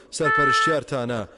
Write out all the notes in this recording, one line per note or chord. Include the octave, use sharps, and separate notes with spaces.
A4